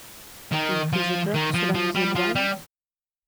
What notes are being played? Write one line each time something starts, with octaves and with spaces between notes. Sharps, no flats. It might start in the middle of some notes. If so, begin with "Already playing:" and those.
D#3
F3
D#3
F3
F3
G3
F3
G3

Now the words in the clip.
et que j'ai peur que cela nous éloigne?